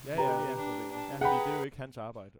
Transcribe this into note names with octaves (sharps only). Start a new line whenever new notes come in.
G4 B4 A#5
D4
D4 A5
G#4 B4 F#5 G5 A#5 B5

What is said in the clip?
Ja, ja, ingen problemer. Ja. Fordi det er jo ikke hans arbejde.